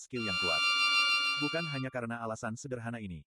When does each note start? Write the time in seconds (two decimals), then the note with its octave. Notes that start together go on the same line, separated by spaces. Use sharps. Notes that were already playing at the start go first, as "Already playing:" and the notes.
0.22 D6 F6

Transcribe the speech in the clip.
skill yang kuat. Bukan hanya karena alasan sederhana ini.